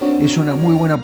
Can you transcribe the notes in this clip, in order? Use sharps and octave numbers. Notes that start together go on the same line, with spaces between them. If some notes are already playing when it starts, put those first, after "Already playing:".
C4 D4 F#4 C#5 D5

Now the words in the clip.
es una muy buena